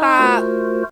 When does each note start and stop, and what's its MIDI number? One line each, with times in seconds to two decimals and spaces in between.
0.17 0.83 57
0.17 0.83 65
0.17 0.83 66
0.17 0.83 70
0.17 0.83 72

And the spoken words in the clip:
that